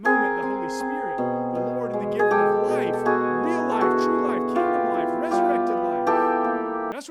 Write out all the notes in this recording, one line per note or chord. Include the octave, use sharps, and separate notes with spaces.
C4 G#4 A#4
C4
C4
B2
B2
G#3
G#4
G#3 G4 A4
B2
A4
B3 F#4 G#4
E4
A4
D3 F#4 G#4
D3
B3 F4 G4
E4
G3 F4 G4
B3
E3 G4 A4
A#3